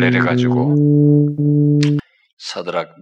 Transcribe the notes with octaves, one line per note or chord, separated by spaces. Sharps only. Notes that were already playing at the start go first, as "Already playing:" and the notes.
Already playing: B2
B2
D3
D3